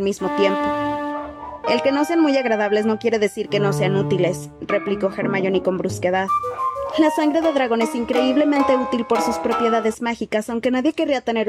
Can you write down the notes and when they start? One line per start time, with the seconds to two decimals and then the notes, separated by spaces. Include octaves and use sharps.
0.22 D4
1.64 A#4 D#5 G5
3.47 D3
4.70 E4 D6 G#6 C#7
4.87 G#3
5.22 D3 A#3 C4 D#4
5.39 F3 A#3 D4
5.53 C#4 F#4
5.90 G#2
6.28 D6
6.43 B4
6.58 C6
6.75 C#5
6.92 D#5
7.05 A#5
7.21 F5
7.42 G4 C#5
7.81 D#4
8.13 D4 G4 D#5
8.56 C#4 C5
9.15 D#3 E3 G3
9.51 A#3 G4 A4